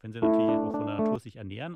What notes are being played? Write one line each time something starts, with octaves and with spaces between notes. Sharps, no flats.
A3 E4
D4
D4
A3